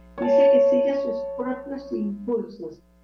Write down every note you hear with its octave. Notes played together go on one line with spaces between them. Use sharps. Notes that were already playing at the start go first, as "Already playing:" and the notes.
C#5 A5